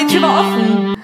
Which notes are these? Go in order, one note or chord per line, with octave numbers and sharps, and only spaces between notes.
G3